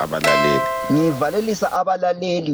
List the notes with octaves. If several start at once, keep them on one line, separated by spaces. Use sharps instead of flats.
C5 E5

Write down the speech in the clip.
abalaleli? Ngivalelisa abalaleli